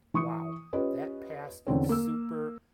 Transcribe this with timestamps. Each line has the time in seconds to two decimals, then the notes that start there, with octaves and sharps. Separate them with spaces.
0.14 E3 C#6 D#6 C#7
0.73 C#4 F4 G4 B4 D#5
1.67 E2 D3 C4 C#4
1.89 A#3 E6